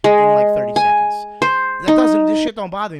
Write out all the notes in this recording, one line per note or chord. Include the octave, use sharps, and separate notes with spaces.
G#3
G#5
C5
D#4